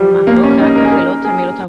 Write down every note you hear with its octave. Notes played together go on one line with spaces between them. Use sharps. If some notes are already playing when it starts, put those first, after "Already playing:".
Already playing: F3 G3
A#3
C#4
D#4
A#4
G#4
A#4
G#4